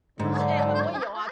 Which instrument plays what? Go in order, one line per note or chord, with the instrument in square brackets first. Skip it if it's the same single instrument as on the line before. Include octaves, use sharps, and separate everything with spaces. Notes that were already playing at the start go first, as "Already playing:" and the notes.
[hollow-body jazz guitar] G#2 [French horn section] D3 [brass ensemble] F#3 D#4 C5